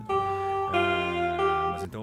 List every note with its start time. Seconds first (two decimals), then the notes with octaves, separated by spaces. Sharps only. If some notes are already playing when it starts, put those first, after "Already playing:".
0.10 G4
0.74 F4
1.39 G4